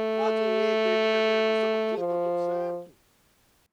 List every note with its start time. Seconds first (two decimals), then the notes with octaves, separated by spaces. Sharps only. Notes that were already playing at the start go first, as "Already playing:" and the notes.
Already playing: A3
1.98 F3